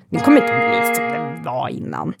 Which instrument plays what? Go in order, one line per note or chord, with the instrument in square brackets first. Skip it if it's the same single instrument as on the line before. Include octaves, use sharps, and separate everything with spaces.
[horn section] A#3 G#4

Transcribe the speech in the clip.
Den kommer inte bli som den var innan.